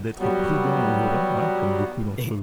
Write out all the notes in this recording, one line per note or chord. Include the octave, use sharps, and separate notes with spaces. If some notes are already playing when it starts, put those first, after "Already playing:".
F#3 G3 B3